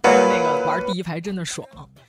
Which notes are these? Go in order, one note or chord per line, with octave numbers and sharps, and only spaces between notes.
A#2 F#3 B4